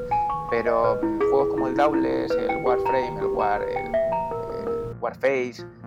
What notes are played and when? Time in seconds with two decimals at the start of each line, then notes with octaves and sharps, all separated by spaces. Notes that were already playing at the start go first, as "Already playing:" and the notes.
Already playing: B4
0.11 G#5
0.30 C#6
0.49 C#6
0.66 D#5
0.84 B4
1.03 E4
1.21 G#4
1.39 G#4
1.58 E4
1.76 E4
1.94 E4
2.12 E4
2.30 B4
2.49 G5
2.66 G4
2.86 A#5
3.03 G5
3.22 G4
3.39 A#5
3.58 B4
3.76 G5
3.94 E5
4.12 A#5
4.31 A#4
4.50 A#4
4.67 A#4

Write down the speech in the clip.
pero mm, juegos como el Doubtless, el Warframe, el War, el, Warface,